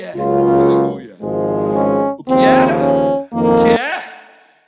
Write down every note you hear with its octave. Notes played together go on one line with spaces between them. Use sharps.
C#2 C#3 F#3 A#3 F4
G#1 G#2 F3 G#3
C#4
D#2 C#3 F3 C4
C#4
F2 D#3 A#3